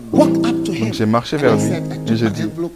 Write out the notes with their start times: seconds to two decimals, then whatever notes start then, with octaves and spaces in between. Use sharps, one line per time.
0.12 A2 E3 G3 C4
1.45 D#3 G#3 C4 D#4 G#4